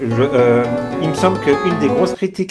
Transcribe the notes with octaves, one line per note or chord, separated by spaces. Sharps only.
E2 C#4
C#3 F#3
E2 D4
A4
C#3 F#3
G#4
G#2 A4
A4
F#3
G#4
G#2 A3
B3
F#3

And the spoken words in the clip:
Euh, il me semble qu'une des grosses critiques